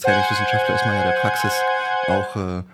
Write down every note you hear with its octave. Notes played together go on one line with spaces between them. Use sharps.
C5 F#5 G#5 G6 G#6